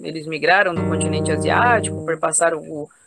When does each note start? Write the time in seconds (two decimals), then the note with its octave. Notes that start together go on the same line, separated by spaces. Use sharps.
0.76 G2 D#3 F#3 G3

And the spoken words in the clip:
eles migraram do continente asiático, perpassaram o,